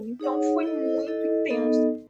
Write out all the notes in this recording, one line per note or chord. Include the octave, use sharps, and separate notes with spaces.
D#4 G#4 C#5 F#5
E4 A4 D#5
E4 A4 D#5
B3 D#4 A4 D#5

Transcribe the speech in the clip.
Então, foi muito intenso.